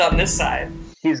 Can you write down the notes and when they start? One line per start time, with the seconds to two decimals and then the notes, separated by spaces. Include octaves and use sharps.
0.12 E4